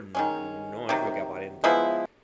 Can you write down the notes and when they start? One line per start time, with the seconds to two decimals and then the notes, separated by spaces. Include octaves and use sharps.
0.15 D#3 G#3 C#4
0.89 C3 D#3 F#3
1.64 F3 G#3 B3 E4